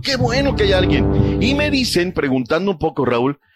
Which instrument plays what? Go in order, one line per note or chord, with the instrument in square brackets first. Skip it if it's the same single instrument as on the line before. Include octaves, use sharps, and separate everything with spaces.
[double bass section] G#1 C#2 D3
[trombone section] G2